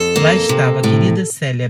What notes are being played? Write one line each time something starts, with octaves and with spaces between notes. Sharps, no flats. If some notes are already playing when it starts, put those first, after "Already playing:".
Already playing: F2 A4
A#3
C3
A2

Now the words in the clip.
lá estava a querida Célia